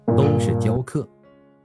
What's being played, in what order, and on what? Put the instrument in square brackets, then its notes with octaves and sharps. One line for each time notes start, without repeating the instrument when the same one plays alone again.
[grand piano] G2 [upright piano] A#2 A#3